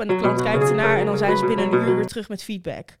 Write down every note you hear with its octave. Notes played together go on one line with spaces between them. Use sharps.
F#3
B2
F#3 F#4
C#3
G#4
F#3
C#3 A#4
F#3
C#3
F#3 B4
B2
F#3
B2
F#3